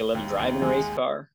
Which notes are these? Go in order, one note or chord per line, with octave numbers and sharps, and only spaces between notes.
D#2
D#2
G#3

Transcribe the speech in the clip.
a living driving a race car.